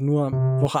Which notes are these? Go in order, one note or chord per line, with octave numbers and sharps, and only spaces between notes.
C3